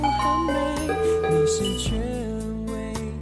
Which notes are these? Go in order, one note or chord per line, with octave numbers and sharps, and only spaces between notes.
G#5
C6
C#5
A4
A4
F#7